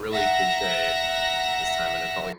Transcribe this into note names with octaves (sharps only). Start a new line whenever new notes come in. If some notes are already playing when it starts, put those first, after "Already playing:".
E5 F#5 A#5 A#6